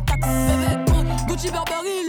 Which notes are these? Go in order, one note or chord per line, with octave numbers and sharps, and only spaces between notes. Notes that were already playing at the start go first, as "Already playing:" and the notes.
C4 E5 G5
E5 G5
F5 A5
F5 A5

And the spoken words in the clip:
taxes. Bébé compte, Gucci, Burberry,